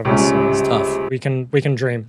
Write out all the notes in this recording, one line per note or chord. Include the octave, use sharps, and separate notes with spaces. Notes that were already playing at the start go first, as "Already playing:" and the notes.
C#2 C3 G3 C#4